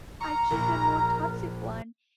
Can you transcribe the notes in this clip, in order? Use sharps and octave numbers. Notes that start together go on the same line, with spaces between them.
A#5 C#6 F6
A#1 A#4